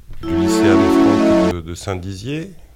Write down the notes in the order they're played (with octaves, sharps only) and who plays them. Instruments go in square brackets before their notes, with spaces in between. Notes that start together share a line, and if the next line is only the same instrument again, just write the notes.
[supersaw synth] F#3 A3 [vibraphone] E4
[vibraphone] E4
C#4
E4
D#5